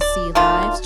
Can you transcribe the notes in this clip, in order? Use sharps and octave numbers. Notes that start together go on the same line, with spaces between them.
D5
D#3 A3 A#3 F4